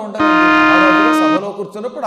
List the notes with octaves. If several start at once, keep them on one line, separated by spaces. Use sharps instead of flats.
D#4 F4